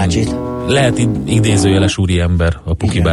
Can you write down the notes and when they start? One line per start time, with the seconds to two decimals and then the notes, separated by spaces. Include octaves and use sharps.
0.05 A#1
0.25 B2
0.77 G#1
1.27 G#1
1.48 A#1
1.73 D#3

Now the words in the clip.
bácsit. Lehet idézőjeles úriember a Puki igen.